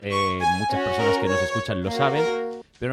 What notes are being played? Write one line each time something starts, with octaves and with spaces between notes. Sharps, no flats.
C#6
G#5
C#4 F#4
A#4
C#5
A#3 F#4
A#4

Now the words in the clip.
eh, muchas personas que nos escuchan lo saben, pero